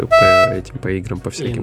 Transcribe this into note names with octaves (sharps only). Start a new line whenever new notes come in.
E5